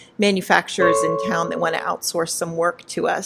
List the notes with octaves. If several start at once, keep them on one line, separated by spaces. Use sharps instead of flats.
A4 C#5 C6 C#6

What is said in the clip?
manufacturers in town that want to outsource some work to us.